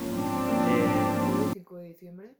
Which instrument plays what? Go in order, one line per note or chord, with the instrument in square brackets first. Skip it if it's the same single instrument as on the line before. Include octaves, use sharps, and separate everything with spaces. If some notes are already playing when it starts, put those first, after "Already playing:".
Already playing: [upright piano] G#2 F3 A#3 C#4
[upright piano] G#2 [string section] C4 D4
[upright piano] F3 A#3 C#4
G#2
F3 A#3 C#4